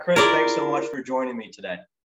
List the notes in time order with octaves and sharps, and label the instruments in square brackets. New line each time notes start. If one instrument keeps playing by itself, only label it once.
[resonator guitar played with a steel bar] E4 F4 G#4 [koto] A#4 D5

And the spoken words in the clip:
Chris, thanks so much for joining me today.